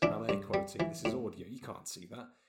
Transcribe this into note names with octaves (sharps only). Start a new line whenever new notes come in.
E3 D4
G2
G3
E3
A2